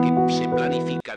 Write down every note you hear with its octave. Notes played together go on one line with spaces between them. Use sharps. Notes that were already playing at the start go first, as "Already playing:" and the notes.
Already playing: E3 B3
F#4
B4